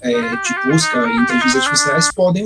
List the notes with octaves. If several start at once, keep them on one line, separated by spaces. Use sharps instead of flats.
D#4
F4
G4
F4
G4
F4
D#4
D4
A#4
G4
F4
D#4
C4
D4
D4